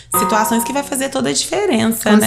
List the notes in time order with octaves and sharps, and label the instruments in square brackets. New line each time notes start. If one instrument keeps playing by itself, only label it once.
[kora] F#3 B4 C5 [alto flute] A#5 [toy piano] D#6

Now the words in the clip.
situações que vai fazer toda a diferença, Com né?